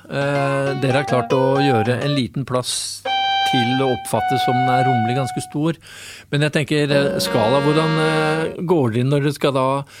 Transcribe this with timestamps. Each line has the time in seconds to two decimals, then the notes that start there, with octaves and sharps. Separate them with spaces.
0.21 C#4
0.35 F4
0.66 F#4
0.90 G4
1.08 A#3
1.30 B4
1.55 G5
1.85 A#2
2.01 D5
3.06 G5
4.17 F#5
6.90 C#2 F#3
7.27 A#3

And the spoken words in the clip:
Eh, dere har klart å gjøre en liten plass til å oppfattes som den er rommelig ganske stor. Men jeg tenker eh, skala, hvordan eh, går det inn når dere skal da